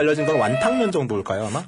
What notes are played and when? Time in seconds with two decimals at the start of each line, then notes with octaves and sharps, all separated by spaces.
0.18 D#5
0.51 E5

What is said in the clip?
알려진 건 완탕면 정도일까요, 아마?